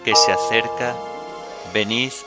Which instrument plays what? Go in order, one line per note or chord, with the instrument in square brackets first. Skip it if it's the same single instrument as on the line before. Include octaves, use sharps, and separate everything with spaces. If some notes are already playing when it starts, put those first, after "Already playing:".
[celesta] A#4 D#5 G#5 B5 D6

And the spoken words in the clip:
que se acerca, venid,